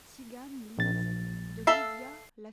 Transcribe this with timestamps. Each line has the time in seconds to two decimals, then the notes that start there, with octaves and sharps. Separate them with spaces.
0.78 A#1 A6
1.67 A4 E5 F5 C7